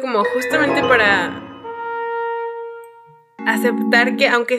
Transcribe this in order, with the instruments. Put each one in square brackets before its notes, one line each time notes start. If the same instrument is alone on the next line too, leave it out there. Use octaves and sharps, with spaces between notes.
[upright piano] B4 A#6
A6 B6 D#7
F1 C#4 D4 A#4 C#5
F3 E4 G#4 A#4 C6 D#7
D#1 F2 C5 D#6 F#7
F#2 A2
[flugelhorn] A#4
[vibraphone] G#3 A3 C#4 F#4 A#4